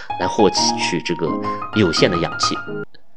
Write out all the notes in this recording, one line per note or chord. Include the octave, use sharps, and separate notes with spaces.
G#5
A#5
G#5
A#2 A#3 D#4 A#5
G#5
A#5
G#2 G#3 C4 D#4 C6
C6
D#6
F6
F6
D#2 D#3 C4 D#4 D#6
D#6
F6
D#6
F6
D#3 G#3